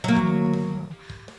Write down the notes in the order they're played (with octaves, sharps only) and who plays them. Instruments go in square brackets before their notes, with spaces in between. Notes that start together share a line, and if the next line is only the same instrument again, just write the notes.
[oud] F#3 A#3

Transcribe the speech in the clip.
あの